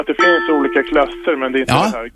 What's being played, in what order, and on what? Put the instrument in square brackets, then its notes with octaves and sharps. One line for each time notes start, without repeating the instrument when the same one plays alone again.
[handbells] F4 E6 A6